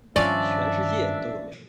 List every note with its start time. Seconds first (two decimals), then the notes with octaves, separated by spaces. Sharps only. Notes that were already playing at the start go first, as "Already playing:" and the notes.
0.16 G2 D#3 F3 C#4 D4 D5 E5